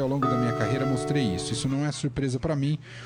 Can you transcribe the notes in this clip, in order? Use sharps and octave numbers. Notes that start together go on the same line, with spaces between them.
D3 F#4 E5 D#6